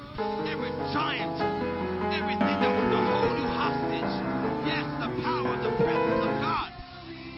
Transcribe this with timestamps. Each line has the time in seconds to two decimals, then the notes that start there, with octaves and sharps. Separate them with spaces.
0.18 G#3 A4
0.39 D#3
0.59 B3
0.79 C#3
0.99 E3
1.19 E3
1.40 C2 G#4
1.61 B3
1.81 F#3
2.01 G#3
2.21 G#3
2.41 G2
2.61 B3 G#4
2.77 A4
2.82 B2
2.91 A4
3.02 B2 B4
3.22 E2 A#4
3.43 E2
3.63 C#3
3.83 E3
4.03 C2
4.23 C3
4.43 D#2 A4
4.64 D3
4.84 D3
5.05 B2
5.25 B2
5.45 C#2
5.65 A#3 A4
5.81 E3 A#4
5.95 B4
6.06 A2
6.12 C5
6.26 C#3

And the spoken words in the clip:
every giant, everything that wants to hold you hostage. Yes, the power of the presence of God.